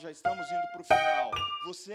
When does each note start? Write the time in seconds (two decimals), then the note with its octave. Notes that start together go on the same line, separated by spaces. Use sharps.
0.25 F5
0.90 D#5 F#5 G5
1.32 D6 F7